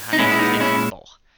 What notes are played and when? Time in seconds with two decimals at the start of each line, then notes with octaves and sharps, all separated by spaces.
0.13 D#4
0.19 A#2 G#3 B3 C#4 E4
0.31 E4
0.39 B3 D#4
0.60 C#4 E4